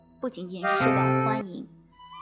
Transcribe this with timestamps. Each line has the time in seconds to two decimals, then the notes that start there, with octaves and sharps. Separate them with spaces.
0.63 G4 D#5 F5
0.81 C3 A4